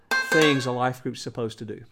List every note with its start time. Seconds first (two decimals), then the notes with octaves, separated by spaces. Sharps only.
0.11 C5
0.32 C5
0.41 C#5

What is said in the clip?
things a life group's supposed to do.